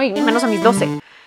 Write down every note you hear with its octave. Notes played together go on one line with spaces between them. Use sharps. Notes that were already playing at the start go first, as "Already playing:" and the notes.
D4
E4
E4
G3
D3